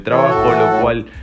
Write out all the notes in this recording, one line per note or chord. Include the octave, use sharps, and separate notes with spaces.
E3 A4 C#5
A2 F#4 A4
E3
A2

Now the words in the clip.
trabajo, lo cual